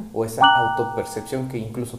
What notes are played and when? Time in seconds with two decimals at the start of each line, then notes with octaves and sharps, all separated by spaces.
0.41 G5 A#5 D6 F#6 F#7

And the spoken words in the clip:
o esa autopercepción que incluso